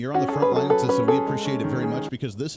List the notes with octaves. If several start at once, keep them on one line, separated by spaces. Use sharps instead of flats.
C#4 F#4
G#4 A4
B4
F#3 A4
A4 B4
C#4 B4
G#4 A4
G#3
C#4
D#3
G#4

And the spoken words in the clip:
You're on the front lines with this, and we appreciate it very much because this